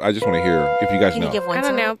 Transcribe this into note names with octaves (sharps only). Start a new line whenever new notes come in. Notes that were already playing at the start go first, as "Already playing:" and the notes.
B4 F5
C5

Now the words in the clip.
I just want to hear if you guys Can know. you give one I don't song? know.